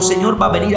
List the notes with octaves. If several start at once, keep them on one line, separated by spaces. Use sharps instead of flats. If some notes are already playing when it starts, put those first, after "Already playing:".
Already playing: F#3
G#3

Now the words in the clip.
Señor va a venir